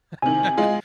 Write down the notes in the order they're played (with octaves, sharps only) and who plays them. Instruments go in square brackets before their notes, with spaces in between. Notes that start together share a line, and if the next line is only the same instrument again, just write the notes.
[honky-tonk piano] C3 D#3 [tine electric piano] G#5
[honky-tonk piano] G#3 F4 G#4